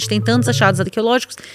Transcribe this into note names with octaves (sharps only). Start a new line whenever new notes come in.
A2
A2
B2
C#3
C#3
B2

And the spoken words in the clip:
gente tem tantos achados arqueológicos